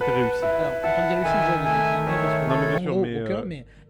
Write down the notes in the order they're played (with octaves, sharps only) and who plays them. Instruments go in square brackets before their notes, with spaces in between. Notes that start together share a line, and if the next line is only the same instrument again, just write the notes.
[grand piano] B4 [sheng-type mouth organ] F#5 A5
[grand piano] E4
[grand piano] E4 [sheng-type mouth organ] F#5 A5
[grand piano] D#3 [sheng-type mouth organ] E5 G#5
[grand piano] A3 [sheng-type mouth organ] E5 G#5
[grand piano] D#3 [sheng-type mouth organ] C#5 E5
[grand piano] E4 [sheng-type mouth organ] A4 C#5